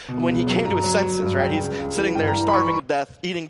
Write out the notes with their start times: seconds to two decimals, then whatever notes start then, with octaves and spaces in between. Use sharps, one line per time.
0.08 B2
0.28 C#2
0.47 F#3
0.65 G2 A#5
0.84 F#3
1.02 F#3
1.22 G2
1.40 C#2 G5
1.60 C#3
1.79 C#2
1.96 E3
2.15 G2 G5
2.27 A#5
2.35 E3
2.48 B5
2.53 E3 C#6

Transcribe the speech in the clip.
And when he came to his senses, right, he's sitting there starving to death, eating